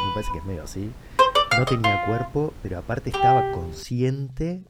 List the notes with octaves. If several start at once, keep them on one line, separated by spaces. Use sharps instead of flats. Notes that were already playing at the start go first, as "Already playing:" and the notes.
Already playing: B4
C5
D5
F5
D#5
F4
G4